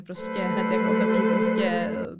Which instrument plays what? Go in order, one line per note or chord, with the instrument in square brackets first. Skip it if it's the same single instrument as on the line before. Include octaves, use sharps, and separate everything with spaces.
[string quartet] F#3 G3 A3 A4 B4 C5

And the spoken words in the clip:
prostě hned, jak otevřu prostě eh,